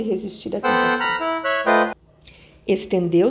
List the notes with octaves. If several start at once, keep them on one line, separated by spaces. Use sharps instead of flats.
B3 A4 C5 F#5 G5 E6
A#5 B5 F6 F#6
E4
C#5 E5 F#6
A3 F4 B4 C5 D#5 G5